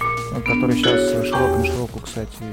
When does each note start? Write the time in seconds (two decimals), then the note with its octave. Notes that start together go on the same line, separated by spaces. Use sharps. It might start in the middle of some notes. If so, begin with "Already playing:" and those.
0.01 A#2
0.46 B3 D4
0.83 E4 F#4 G#4 A4 C#5
1.32 E2 G4 G5 A#5 C#6 D6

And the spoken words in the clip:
э, который сейчас широко на широкую, кстати,